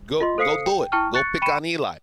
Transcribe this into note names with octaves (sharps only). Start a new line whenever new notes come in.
F4 D#5 C6
A4 C5 F5 D#6 C7 C#7
G5
E4 G5 A5 C#6 F6
C#6 F#6 A6 C#7
G5 B5 C#6 C#7 D#7 E7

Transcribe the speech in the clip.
Go go do it. Go pick on Eli.